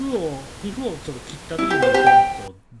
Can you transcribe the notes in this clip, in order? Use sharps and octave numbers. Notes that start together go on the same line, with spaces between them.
E4
G4
C5
G4
G5